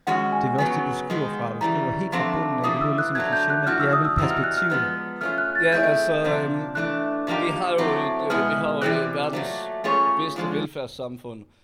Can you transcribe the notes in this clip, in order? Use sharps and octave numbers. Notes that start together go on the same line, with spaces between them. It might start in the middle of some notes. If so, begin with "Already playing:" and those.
D#3 G#3 C#4 F#4 F#5
G#5
C#3 F#3 B3 G#5
D#3 G#3 B3
C#3 E3 G3 A#5
D3 F3 A3 C4
A2 E3 G3 A#3 D#6
E6
F#6
D3 F#3 A3 G#6
G6
F#6
A2 F3 A3 D4 F#4 F6
E6
D#6
E6
E3 G3 C4 D#4 F#4 E6
F6
F#6
F6
F3 G#3 B3 D#4
A3 C#4 F4 F6
F#6
A6
A3 C4 E4 G#4 G6
C3 F3 A#3 D4
E3 A3 D4 F#6
A#2 F3 A#3 D#4 G4
A2 F#3 A3 C4
B2 G#3 B3 E4 G#4 F6
C3 E3 G3 C4 F#6
A#2 F#3 A3
A3 C#4 F4 G#4 C#5
D3 F3 G#3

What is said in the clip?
Det er vel også det, du skriver fra. Du skriver helt fra bunden af. Det lyder lidt som en kliché, men det er vel perspektivet. Ja, altså, øhm, vi har jo et, øh, vi har jo et verdens bedste velfærdssamfund.